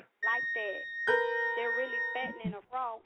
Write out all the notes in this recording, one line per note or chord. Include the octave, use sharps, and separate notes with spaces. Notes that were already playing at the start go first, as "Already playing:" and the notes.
A#6
A#4 B4 G6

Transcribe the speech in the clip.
it like that, they're really fattening a frog